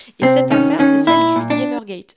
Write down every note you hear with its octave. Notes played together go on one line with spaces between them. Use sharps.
C3 C4
D#3 C#4
D#3 C#4
A#2 E4
A#2
D4